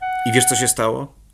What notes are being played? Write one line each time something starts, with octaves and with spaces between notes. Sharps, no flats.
F#5